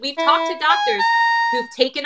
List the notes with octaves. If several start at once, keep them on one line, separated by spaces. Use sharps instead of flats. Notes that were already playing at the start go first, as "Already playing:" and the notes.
E4
G#5
A#5